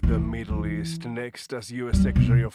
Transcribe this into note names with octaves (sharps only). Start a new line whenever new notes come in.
E3
E3
G3
B2